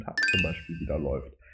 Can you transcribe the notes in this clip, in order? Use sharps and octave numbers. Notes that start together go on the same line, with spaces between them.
A6
G6
D#7
F7
E7